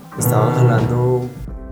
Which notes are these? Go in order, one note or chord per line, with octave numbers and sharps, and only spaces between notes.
B2 D#3